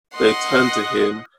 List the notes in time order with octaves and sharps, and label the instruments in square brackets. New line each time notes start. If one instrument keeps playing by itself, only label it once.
[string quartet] D#5 F#5 C6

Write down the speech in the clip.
they turned to him